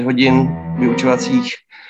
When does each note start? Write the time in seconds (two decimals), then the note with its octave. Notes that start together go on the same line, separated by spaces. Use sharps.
0.21 E2
0.75 F#3 G3 B3 C4 A#4
1.15 B3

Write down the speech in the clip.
hodin vyučovacích